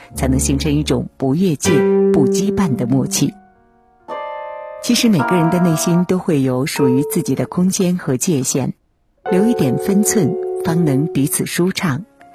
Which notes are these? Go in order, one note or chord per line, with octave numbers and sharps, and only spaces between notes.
D2
G3 G4 B4
C5 D5 D#5 A5
A#3 E4 G4 A#4
A4 A#5
F#4 A4 C5 F#5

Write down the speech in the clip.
才能形成一种不越界、不羁绊的默契。其实每个人的内心都会有属于自己的空间和界限，留一点分寸，方能彼此舒畅；